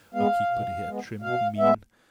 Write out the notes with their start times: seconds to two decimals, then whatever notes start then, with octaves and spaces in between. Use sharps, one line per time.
0.14 G#3 B3 F5
0.51 B2
0.86 G#3 B3
1.22 B2 F5
1.58 G#3 B3 E5